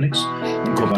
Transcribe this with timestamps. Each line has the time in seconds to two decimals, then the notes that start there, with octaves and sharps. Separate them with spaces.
0.11 B2 E3
0.41 B3 E4 A4
0.71 E3